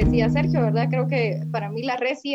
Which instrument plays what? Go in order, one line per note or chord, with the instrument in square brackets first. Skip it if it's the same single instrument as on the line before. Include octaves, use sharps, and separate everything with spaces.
[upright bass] D#3 B3